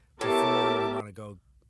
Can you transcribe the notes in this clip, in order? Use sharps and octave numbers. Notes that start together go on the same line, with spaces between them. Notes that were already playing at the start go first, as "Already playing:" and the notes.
A2 B3 G4 A#4 E5 A5 D6